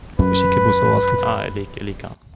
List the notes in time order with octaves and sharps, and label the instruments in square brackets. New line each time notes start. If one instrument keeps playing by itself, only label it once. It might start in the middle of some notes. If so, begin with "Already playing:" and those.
[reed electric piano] F#2 [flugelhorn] B4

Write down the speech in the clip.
skikkelig positiv overraskelse. Ja, jeg liker, jeg liker han.